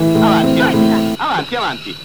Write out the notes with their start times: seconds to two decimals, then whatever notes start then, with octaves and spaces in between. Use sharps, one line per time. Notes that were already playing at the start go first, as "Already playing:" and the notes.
Already playing: A2 E3
0.15 A2
0.44 C4
0.74 A2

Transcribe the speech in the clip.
Avanti, avanti. Questa? Avanti, avanti.